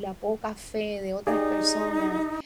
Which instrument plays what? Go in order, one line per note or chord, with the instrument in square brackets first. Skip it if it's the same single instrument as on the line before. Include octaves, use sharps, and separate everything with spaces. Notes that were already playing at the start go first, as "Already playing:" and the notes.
[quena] D#4 [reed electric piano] G4 G#4 D5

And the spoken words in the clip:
la poca fe de otras personas